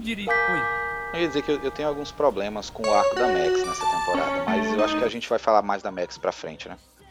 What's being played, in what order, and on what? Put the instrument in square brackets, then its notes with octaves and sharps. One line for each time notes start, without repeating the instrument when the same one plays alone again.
[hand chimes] A#4 F5 G#5 D6 G6 B6
[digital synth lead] C#5
F#4
F#4
D6
A5
C#4
A3
D#4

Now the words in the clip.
dirigida. Oi. Eu ia dizer que eu, tenho alguns problemas com o arco da Max nessa temporada, mas eu acho que a gente vai falar mais da Max pra frente, né?